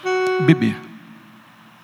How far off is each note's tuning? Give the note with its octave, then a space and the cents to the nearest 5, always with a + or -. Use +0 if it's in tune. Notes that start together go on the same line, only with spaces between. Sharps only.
F#4 +5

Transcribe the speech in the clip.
beber.